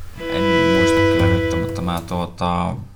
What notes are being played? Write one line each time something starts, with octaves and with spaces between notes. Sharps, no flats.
E4 B4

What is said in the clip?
En muista kyllä nyt, mutta mä tuota,